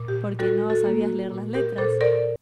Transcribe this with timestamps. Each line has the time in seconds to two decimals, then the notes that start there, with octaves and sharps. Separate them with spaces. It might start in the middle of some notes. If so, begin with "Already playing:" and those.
Already playing: A#2
0.08 G4
0.39 G3 F#4 A4
0.70 F#4 A4
0.86 A#3
1.01 F#4
1.31 A#2
1.54 G4 A#4
1.78 A#2 A4 C5
2.01 A#4 D5